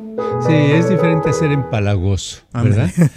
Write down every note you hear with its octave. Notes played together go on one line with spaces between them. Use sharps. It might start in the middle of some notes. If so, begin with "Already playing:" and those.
Already playing: A3
G#4 B4
B2
B4 D5
E3 A4 C#5
G#4 B4
E2
G#4 B4